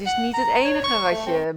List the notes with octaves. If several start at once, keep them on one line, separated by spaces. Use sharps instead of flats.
F#5
A#5
C#5
C#6
A3
C4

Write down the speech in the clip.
is niet het enige wat je